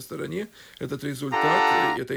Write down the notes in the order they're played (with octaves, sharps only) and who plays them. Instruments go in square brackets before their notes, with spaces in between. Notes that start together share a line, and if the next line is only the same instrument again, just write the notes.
[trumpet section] D4 F4 G4 A4 F#5 A#5